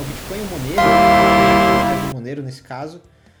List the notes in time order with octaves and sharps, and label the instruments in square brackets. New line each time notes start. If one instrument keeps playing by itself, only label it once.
[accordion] D#2 C6 [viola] G3 E4 [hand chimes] F5